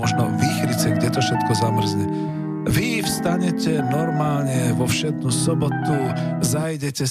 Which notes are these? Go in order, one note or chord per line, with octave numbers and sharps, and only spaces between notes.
A2 E3 B3 D#4 F#5
F#5
E5
D#5
E5
A2 E3 B3 D#4 D#5
D#5
E5
F#5
A5
D#3 G3 D#4
D#3 G3 D#4
F#3 A3 C4 G5
F#3 A3 C4 F#5
E5
C3 E3 B3 D#4
C3 E3 B3 D#4
G5
F#5
E5
C3 E3 B3 E4 D#5